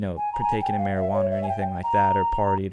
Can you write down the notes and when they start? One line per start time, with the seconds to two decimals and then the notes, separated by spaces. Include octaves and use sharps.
0.17 G#5
0.33 A#5
0.43 G#5
0.61 G5
0.78 F5
0.96 E5
1.14 C#5
1.31 E5
1.43 G#5
1.48 G5
1.84 A#5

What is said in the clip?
know, partaken in marijuana or anything like that or partied